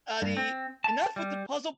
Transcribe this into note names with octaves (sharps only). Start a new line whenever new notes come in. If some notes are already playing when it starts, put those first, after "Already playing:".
G2
C4
A5
G3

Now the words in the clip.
uh, the enough with the puzzle